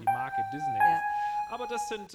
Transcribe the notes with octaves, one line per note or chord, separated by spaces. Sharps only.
G5
G#5